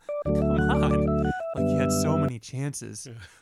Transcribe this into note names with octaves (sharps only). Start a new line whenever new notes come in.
D5
D2 D3 F#3 A3 D5
E5
F#5
D5
D5
E5
F#5
E5
F#2 D3 G3 B3 E5